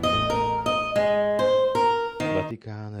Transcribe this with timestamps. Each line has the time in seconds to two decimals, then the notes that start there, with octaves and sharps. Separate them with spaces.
0.03 D#5
0.30 A#4
0.66 D#5
0.96 G#3
1.39 C5
1.75 A#4
2.20 D#3